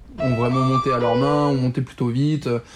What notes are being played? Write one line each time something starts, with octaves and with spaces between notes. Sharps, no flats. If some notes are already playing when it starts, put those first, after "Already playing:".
E5
D6
B4